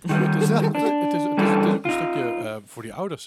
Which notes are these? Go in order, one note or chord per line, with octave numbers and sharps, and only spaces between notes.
D#3 G3
D4
E3 G3 C#4 D4 G4 A4
D#4 F4